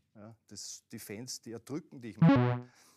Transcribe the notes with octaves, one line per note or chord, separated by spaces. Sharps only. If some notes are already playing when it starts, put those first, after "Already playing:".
E3
C#4
B2